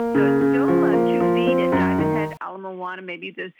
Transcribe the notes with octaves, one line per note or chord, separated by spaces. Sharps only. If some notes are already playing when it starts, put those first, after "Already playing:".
Already playing: A#3
C#3
C#3
F3
A#3
F3
C4
F#2
D#3